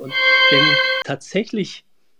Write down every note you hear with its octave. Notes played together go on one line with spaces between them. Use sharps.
C5 C#6 G6 C7